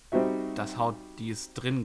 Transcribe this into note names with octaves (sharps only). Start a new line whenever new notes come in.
G3 C4 D#4 F#4 E5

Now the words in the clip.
das Haut, die ist drinnen